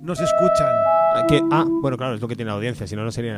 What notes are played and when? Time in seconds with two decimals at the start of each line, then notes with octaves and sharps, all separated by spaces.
0.18 D#5 E5
0.85 G#5
1.22 E4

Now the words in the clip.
Nos escuchan. Ah, que- ah, bueno, claro, es lo que tiene la audiencia, si no, no serían